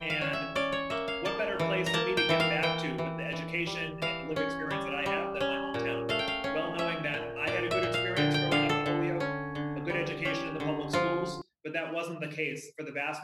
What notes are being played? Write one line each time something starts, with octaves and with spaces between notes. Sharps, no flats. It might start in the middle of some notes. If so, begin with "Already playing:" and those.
Already playing: E3 G5
F5
C#4
E5
C#4 D5
C#5
A#3 E5
F5
A#3 A5
E3
A#5
A#3 A5
G5
E3 E5
F5
E3 G5
E3
E3
G3
E3 F5
C#4
G3
G3
C#4
A#2
A3 F5
G5
F5
C#4
C#4 E5
A#2
A#2 D5
E5
A#2
F5
D3 G5
G5
D3 F5
A4
D3
C#4
D3
G3
C#4 G4
D3
F3 F4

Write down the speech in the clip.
And what better place for me to give back to with the education and the lived experience that I have than my hometown? Well, knowing that I had a good experience growing up in Holyoke, a good education in the public schools, but that wasn't the case for the vast